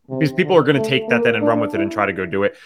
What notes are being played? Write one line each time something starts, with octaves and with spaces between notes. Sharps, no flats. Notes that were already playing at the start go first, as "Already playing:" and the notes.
C3
D3
A3
A#3
D4
E4